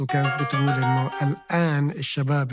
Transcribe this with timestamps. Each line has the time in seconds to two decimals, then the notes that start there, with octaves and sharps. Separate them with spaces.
0.09 F#4
0.24 A#3 C#5
0.39 A#3
0.53 C#4 D5
0.67 A#3 F#5
0.82 F#4 A#5
0.97 C#4
1.12 G4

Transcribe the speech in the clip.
وكانت بتقول إنه الآن الشباب